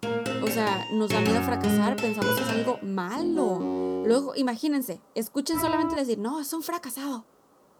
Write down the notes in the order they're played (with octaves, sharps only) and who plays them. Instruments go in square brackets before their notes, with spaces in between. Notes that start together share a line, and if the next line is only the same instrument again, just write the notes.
[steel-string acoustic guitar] A#3
C4
G3
A#5
F#3
F#2
G#3
A4
B4
C4
G#3
[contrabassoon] F1
F#3
F#2
[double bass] E4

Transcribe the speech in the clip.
O sea, nos da miedo fracasar, pensamos que es algo malo. Luego, imagínense, escuchen solamente decir, no, es un fracasado.